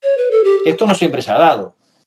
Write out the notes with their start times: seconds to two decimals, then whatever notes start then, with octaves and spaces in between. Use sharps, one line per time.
0.03 C#5
0.18 B4
0.31 A4
0.44 G4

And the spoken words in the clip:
Esto no siempre se ha dado,